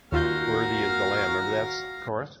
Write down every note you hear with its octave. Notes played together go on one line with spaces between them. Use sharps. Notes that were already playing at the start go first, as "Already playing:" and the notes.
D#2 F4 F#4 A#4 F5 A#5 G6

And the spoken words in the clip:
Worthy is the Lamb. Remember that chorus?